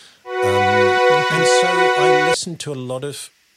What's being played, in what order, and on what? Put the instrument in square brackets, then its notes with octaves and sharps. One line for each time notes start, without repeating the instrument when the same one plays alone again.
[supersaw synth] F#4 B4 F#5